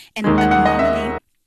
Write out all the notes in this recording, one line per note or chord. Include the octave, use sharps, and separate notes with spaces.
D#2 D#3 G#3
F#5
F#5
D#5
E5